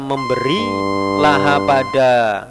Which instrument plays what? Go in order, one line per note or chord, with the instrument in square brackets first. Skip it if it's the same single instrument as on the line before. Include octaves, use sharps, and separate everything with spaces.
[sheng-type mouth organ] C6
[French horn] G2